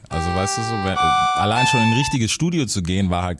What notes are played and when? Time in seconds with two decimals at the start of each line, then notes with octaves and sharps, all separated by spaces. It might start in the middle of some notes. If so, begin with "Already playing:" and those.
0.12 G4
0.95 F#5 D6
1.55 A5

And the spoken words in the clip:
Also weißt du so, wenn, allein schon in ein richtiges Studio zu gehen, war halt